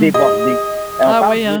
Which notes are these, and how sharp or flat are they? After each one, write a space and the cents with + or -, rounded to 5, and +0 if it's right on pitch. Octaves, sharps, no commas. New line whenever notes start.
G#4 -45 D#5 +0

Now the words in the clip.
débordé. Euh, on ah parle du hein?